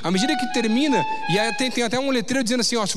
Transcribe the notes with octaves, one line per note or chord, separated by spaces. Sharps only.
F#5
G#5
A5
G#5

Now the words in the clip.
À medida que termina, e aí tem, tem até um letreiro dizendo assim: ó, se